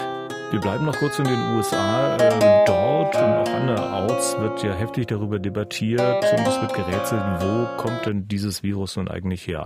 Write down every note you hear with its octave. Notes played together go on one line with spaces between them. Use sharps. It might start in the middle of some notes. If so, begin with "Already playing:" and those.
Already playing: C3 E3 G4
G#4
A#4
G#4
G4
E4
G#3
A#3
G#3
G3
A#2 F3 G#3
A#3
C4
C#4
G3
G#3
A#3
C4
C4
A#2 F3 C#4
C#4
E4